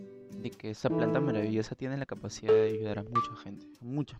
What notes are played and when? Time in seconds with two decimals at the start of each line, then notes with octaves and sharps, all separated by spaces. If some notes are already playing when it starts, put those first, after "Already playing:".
0.90 E3 D#4 E4 A4
2.49 A4
3.15 D6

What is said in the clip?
de que esa planta maravillosa tiene la capacidad de ayudar a mucha gente, a muchas